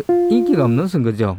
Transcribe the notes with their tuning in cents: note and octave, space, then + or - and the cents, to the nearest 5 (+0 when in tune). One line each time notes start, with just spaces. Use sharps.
F4 +5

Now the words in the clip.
인기가 없는 선거죠.